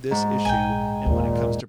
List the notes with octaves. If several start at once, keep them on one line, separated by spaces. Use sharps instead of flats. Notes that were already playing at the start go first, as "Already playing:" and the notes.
G#2
A#1 G5 G#5
D#2 A#2